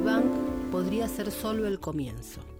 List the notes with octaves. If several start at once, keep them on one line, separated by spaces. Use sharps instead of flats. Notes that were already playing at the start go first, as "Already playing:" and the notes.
Already playing: C4 E4 F4
D4